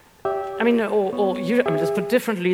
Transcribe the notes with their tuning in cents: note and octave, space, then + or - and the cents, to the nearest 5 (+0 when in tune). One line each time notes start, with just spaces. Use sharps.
G4 +0 C#5 +45 E5 -15
B3 +0 C#5 -5
G#4 -40 E5 +0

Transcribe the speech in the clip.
I mean, or, or I mean, just put differently,